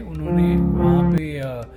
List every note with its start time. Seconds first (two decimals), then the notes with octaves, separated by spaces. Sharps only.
0.23 C#2 C#3 F3
0.78 F3